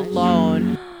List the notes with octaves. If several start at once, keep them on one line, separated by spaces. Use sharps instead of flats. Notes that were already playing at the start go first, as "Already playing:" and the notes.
Already playing: G#4
F#2 F#3 A#3